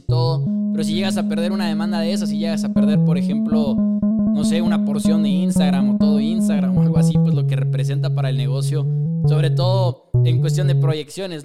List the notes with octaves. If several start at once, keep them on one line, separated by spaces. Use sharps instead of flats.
B2
C#3
G#3
G#3
E3
F#3
A3
A3
A3
G#3
G#3
A3
G#3
A3
G#3
A3
G#3
A3
G#3
G#3
F#3
F#3
G#3
G#3
A3
G#3
F#3
E3
E3
E3
C#3
D3
E3
D3
C#3
B2
B2
D3
C#3